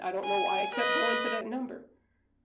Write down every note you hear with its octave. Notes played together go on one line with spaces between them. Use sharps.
G#5
B4 D#5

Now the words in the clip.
I don't know why I kept going to that number.